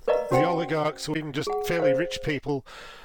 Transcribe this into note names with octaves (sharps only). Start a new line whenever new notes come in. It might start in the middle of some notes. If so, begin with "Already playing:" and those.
A#4 B4 D5 D#5 F5 A#5
C#4 F#4 C5 F#5 G5
G#4 F#5
C5 F5